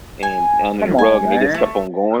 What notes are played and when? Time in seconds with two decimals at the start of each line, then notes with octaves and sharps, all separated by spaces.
0.23 G#5
0.98 G#5
1.54 A3